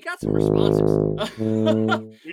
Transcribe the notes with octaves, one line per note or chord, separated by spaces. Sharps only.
G#1
A2